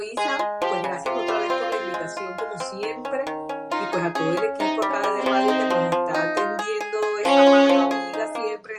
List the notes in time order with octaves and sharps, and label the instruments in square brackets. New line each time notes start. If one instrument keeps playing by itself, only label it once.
[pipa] G#3 [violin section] G#4
[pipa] G#3
[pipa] F3 [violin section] G4
[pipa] C#3
[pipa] C3 [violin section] F4
[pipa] G3
C4
C4
G#3
F4
G#3
C4
D#3
C#4
D#3
C#4
[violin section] D#4 [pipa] F4
[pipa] G#4
[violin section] C#4 [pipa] G#4
[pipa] C#4
[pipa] C3 [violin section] D#4
[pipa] G3
[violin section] C#4
[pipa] G3
[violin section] C4
[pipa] C3
D#4
F3
F3
D#4
F4
G#4
G#4
G#4
[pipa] F3 [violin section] C#4
[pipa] F4
F3
G#4
D#4
A#3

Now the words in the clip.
Isa, pues gracias otra vez por la invitación, como siempre y pues a todo el equipo acá de radio que nos está atendiendo esa mano amiga siempre,